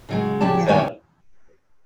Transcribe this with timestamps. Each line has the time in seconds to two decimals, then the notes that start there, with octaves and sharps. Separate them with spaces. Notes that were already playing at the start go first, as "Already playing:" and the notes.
0.09 C#3 F#3 G#3
0.41 C#3 F#3 G4 G#4 D5 A5
0.68 C3 D#3 C#5 D5 G#5